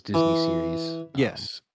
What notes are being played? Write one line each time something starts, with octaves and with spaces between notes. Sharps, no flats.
E3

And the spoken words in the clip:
Disney series. Um, Yes,